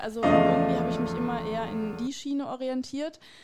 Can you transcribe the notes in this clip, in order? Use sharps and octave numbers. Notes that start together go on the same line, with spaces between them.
E2 C#3 F3 A3 D4 D#5 F5